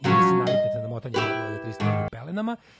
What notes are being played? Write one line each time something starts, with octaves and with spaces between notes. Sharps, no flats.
F3 F#3 C#4
D#5
E4 G4 B4
G#2 D#3